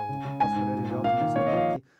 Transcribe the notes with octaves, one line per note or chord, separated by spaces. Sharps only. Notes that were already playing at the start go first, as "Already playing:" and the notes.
Already playing: G#5
C#3
C#3
G#2 G#5
G#2
A#2
A#2
A#3 F5
D#3
A#3 C#5
D#5
F3 F5